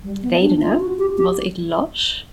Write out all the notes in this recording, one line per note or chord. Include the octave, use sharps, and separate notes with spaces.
G3
B3
D4
F4
F#4
G4
G4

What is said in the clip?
redenen, wat ik las.